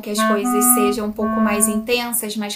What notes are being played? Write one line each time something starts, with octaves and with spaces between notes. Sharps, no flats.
A3
B3
A3